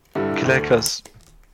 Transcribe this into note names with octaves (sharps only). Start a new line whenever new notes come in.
G2 D3 G3 E4
D2 D3 A3